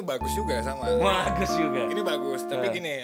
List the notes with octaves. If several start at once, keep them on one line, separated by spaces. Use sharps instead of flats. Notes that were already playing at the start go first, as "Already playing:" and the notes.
D2 A5
D2 B4 F5
C6 G#6
C2 F5 C#6
A3 D4 F4 D#5 D6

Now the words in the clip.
bagus juga sama. Bagus juga. Ini bagus, tapi gini,